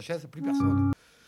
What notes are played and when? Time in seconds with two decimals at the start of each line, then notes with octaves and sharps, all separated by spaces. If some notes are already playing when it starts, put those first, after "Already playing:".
0.39 C#4
0.60 C2 G2 D6